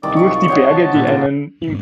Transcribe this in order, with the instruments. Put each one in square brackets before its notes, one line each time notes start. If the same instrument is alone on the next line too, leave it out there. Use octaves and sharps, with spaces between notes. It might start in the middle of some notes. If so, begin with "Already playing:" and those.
[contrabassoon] C2 [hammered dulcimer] D#3 [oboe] D5
[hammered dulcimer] F4 D5 [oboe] C#6
[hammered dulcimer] C5 D#5 F#5 [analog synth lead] C#5
[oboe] A5
[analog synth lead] A#2 [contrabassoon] D3
[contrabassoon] D#2 [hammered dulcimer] A#3